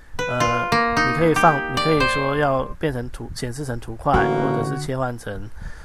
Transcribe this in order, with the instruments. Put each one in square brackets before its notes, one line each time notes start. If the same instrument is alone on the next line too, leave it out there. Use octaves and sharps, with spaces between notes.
[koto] B4
F4
A#3
D#4
G4
D5
C5
[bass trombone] A1 [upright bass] D3 [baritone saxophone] A#3 [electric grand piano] F#4